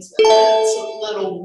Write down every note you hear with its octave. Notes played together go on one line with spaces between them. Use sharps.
A4
A5
E5